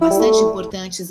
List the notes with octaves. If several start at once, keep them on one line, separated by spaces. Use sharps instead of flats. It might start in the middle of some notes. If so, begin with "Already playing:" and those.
E4
G3
A3